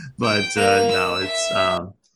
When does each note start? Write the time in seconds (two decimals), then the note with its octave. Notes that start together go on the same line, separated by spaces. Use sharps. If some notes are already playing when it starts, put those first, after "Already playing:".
0.23 G5
0.56 A#3 F7
0.89 E6
1.25 E5